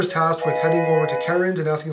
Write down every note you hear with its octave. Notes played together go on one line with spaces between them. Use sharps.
C#5
B4 D#5 F5 G#5